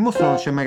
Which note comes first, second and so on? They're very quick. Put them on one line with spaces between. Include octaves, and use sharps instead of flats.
C5 F4 F#5